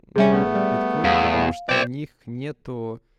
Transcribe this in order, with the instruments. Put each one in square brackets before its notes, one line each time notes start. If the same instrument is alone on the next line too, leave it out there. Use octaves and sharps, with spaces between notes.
[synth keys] C3 G3 C#4 [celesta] G#4 E5
[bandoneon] A3 B3
[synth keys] G3
[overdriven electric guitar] E2 [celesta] F5
[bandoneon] C4 [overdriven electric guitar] C5 D5 [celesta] G6